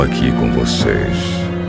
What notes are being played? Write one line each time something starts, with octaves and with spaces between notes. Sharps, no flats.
A#3